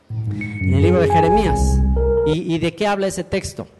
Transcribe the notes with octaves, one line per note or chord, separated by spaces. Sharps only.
A2
G#2
C#7
F#2
G#4
G#5
G#1
C2
C2
A#4
A#4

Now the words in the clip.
En el libro de Jeremías. ¿Y, de qué habla ese texto?